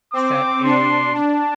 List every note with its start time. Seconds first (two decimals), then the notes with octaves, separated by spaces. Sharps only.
0.13 C4 D6
0.64 D4 C6
1.15 D4 A5